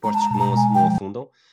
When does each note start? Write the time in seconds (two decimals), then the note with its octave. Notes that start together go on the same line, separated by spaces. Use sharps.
0.04 G#3 A#5
0.14 A5
0.22 A#5
0.31 B2 A5
0.39 A#5
0.56 G#3 G#5
0.74 G5
0.83 F3